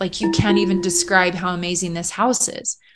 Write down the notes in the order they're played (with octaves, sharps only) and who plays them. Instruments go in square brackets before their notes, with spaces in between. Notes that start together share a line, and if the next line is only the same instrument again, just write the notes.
[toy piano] E4
F4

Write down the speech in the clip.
Like you can't even describe how amazing this house is.